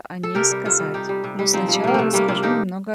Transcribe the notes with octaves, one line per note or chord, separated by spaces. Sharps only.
A4
C3 G4 A#4
G3
C3 F4 A4
G3
G3 D#4 G4
G3
C3
G3
F3 C4 D#4
F3 G3
C3 A#3
C3 A3
C3 G3 A#3
C3 D4 F4
F3 D#4 G4